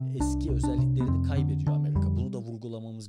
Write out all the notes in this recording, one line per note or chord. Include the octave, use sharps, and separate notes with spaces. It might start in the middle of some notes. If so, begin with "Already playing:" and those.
Already playing: C3
C2 D4
C2
D4
C3
B3
F2 C4
D3
D3
F2 G3